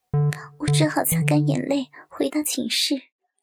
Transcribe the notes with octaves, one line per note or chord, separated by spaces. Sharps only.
D3
D3
E3
D3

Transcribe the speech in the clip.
我只好擦干眼泪，回到寝室，